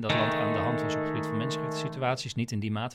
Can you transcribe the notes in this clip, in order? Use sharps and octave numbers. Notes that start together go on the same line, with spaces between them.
D#3 G#3 A3